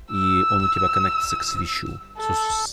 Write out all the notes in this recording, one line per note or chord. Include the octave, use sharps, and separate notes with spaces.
E6
A4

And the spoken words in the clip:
и он у тебя коннектится к свечу. С, с